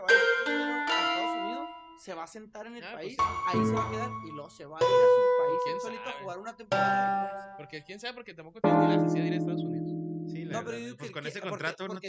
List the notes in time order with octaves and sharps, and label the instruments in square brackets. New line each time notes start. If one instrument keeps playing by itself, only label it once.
[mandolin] A#4 C5 G6
D4
E4 F5 B5
[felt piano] C#6
A2
C#6
[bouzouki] B4
G3
[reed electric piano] E3 G#3 D4 D#4 F4